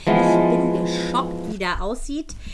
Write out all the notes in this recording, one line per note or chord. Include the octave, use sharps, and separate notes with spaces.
E3 F3 G#3 B3 F4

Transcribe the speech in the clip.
Ich bin geschockt, wie der aussieht.